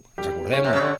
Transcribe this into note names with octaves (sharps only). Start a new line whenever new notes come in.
G3 G4
C#4 C#5
C3
C#3
D3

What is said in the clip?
recordem-ho,